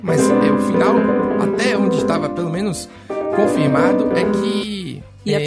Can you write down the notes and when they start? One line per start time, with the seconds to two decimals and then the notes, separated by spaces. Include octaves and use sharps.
0.08 G3 B3
0.18 G#3 C4
0.29 B3 D4
0.41 G#3 C4
0.74 G3 B3
0.86 G#3 C4
0.96 G#3 C4
1.08 B3 D4
1.19 G3 B3
1.31 G#3
1.42 G3
1.53 G#3
1.64 G3 B3
1.75 G#3 C4
1.86 G3 B3
1.98 G#3 C4
2.09 D4 F4
3.10 D#4 G4
3.21 D#4 G4
3.32 F4 G#4
3.43 B3 D4
3.54 C4 D#4
3.66 C4 D#4
3.77 B3 D4
4.11 G3 B3
4.23 G#3
4.33 G3